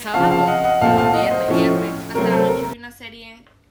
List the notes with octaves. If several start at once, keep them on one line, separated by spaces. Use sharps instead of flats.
C#3 F3 C4 F5 A5
F5 A5
D#5 F#5
D#5 F#5
A#2 A3 C4 F5 A5
F5 A5
D#5 F#5
C5 D#5
A2 F3 A3 C#4
C3 F#3 A3 C4 A#4
A4 C5
A#4